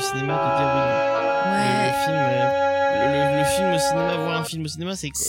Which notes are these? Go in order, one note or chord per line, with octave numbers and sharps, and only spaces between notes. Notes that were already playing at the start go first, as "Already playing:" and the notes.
Already playing: G4
C#4 E4
A#3
C#4
A#3
A#3